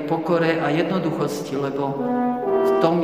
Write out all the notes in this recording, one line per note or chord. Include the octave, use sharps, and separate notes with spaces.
B3
G3 A#3 E4 F4 G4